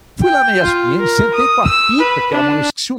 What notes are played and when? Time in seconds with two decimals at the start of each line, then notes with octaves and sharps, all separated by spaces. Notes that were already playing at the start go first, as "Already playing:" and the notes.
0.23 G5
0.63 F4
0.99 A#4
1.34 D#6
1.64 E6
1.99 B4
2.32 D4